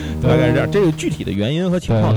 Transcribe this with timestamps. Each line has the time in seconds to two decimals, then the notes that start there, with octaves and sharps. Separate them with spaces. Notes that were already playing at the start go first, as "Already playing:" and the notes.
Already playing: D#2
0.23 D#3